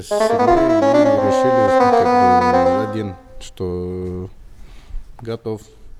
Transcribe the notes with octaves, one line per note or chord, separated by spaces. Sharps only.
G#3
A3
A#3
B3
F4
E4
E4
C#4
D4
C#4
C4
C4
B3
A#3
B3
B3
C4
C4